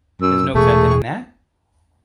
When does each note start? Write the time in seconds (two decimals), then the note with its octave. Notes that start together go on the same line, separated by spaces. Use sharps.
0.21 F#2 E6
0.55 E1 A3 G#4 C#6